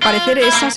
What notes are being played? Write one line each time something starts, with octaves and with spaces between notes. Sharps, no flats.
F4
E4
A#3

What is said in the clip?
parecer esas